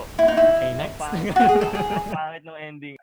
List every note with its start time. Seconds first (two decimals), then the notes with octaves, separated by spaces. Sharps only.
0.19 E4
0.28 D#4
0.37 E4
1.36 F#4
1.49 G#4
1.61 A4
1.75 G#4